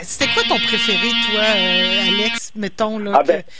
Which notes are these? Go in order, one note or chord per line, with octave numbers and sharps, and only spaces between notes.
A#3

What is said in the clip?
c'était quoi ton préféré, toi, euh, Alex, mettons, là, Ah, que- ben-